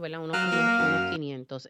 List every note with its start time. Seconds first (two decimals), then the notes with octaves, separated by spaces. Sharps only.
0.33 F#3 F5
0.52 A#3
0.78 F#2